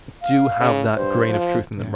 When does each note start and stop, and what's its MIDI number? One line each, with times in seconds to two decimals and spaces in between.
0.22 0.68 77
0.60 0.82 49
0.96 1.22 43
0.96 1.42 72
1.29 1.57 53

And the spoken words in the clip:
do have that grain of truth in them, Yeah.